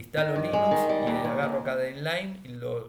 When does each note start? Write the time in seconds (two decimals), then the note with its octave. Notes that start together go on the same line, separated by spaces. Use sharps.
0.17 D#3
0.36 G2
0.53 G#3
0.71 D#3
0.89 G3
1.07 D#2
1.25 D#2
1.43 D#2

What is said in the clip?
instalo Linux y agarro Line y lo,